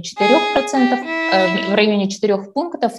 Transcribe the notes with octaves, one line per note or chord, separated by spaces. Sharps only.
G#4
G4
E4